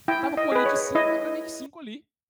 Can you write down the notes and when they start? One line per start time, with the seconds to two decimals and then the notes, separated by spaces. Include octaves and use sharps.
0.08 E4 G5
0.37 D#5
0.52 G#4 B4
0.66 C#5
0.95 E4 D#5